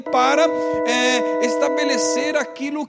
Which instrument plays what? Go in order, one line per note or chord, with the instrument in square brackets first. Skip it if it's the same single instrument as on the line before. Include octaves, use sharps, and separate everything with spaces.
[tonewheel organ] D#4 B4 E5